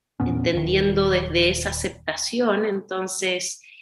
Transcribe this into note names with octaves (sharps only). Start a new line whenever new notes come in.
E2 A#2 B3 C#4
D#1 D#3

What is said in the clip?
Entendiendo desde esa aceptación, entonces